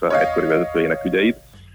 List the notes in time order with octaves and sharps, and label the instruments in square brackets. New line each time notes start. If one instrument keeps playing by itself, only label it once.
[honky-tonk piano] C#5 D#5 F5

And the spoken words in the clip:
a egykori vezetőjének ügyeit,